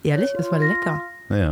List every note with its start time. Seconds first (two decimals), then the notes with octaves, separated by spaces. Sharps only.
0.16 C#5
0.32 F4
0.62 A#6